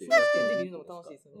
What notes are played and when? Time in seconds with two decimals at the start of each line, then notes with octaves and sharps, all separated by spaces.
0.11 E5
0.18 D5